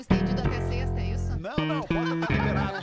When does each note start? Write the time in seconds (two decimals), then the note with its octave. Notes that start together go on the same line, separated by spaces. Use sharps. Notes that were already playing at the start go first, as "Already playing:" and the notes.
0.10 D#1 F#3 G3
0.44 F1
1.58 D#3
1.90 E3
2.30 C#2 F#2 C3